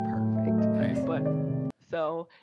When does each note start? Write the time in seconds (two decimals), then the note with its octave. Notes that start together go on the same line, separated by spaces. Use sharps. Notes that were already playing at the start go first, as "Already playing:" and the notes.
Already playing: A2 F#3 A3 G5
0.13 A2
0.35 E5
0.47 F#3 A3
0.58 D#5
0.80 C3 D5
0.96 D5
1.03 C#5
1.14 D#3 G#3
1.26 D5
1.48 C3